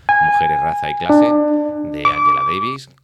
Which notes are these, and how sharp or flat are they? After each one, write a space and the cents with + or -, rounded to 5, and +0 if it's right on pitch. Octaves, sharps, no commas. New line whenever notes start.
G#5 -20
D4 +25
D6 -25